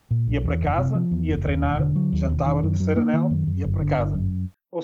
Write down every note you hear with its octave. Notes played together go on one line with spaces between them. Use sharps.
A#2
B1
E2
F#1
C3
F3
E2
F#1
D#2
E1
D3
F#3
D#2
E1
D#3
F#2
F#3
A#3
D#3
F#2
F#2
G1
D3
G1
F#2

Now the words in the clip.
ia para casa, ia treinar, jantava no terceiro anel, ia para casa. Ou